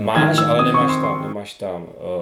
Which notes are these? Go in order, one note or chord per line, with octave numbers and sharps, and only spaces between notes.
D#3 G#6
D#3 E6
C4 D#6
C#6
C4
C6
C4 C6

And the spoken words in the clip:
máš, ale nemáš tam, nemáš tam, uh,